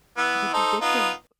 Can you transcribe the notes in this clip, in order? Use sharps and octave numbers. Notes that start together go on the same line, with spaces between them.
E3 B3
D#4 A4 C5
B3 D#4 F4